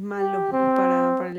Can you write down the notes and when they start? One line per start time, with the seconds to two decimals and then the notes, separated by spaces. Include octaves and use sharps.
0.18 G4
0.52 C4